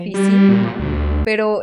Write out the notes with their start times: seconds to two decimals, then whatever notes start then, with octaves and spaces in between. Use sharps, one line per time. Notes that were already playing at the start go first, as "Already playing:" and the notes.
0.14 G3
0.49 A#2
0.79 D2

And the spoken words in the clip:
difícil, ¿no? Pero